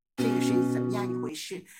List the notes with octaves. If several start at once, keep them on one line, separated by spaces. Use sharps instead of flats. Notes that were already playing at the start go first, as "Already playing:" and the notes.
B2 C#4
B2